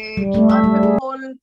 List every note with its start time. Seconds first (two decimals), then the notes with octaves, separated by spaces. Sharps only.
0.17 G3
0.34 A3
0.50 E5
0.64 G3
0.83 G#4